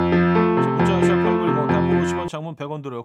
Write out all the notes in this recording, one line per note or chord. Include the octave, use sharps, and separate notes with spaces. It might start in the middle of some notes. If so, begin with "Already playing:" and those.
Already playing: F2
F3
A3
C3
F2
F3
A3
C3
F2
F3